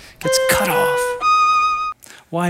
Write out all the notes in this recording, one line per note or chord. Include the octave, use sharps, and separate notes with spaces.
C5
B4
D#6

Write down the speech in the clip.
gets cut off. Why?